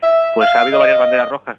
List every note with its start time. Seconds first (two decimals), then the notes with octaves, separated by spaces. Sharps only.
0.03 E5
0.41 F5
0.73 D#5